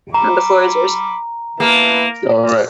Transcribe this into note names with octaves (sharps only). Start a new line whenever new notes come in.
A#5 B5 D6
A#3 B3 E4 A5